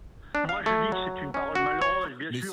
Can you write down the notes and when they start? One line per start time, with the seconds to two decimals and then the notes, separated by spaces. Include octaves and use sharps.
0.35 D4
0.49 F5
0.66 A3
0.92 F#3
1.34 C#4
1.55 F#4
1.82 C#5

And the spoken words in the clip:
Moi, je dis que c'est une parole malheureuse, bien Mais sûr.